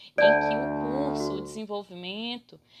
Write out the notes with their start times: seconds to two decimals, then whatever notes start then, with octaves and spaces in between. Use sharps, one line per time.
0.18 D2 D5 A5 G6 D7
1.20 F#4